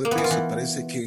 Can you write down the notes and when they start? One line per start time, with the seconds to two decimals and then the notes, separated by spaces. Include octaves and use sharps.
0.05 A#3
0.11 B3
0.18 E3
0.24 F4
0.31 E3